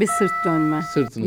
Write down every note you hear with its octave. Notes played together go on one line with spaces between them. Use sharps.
F5 E6 B6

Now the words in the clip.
bir sırt dönme, sırtını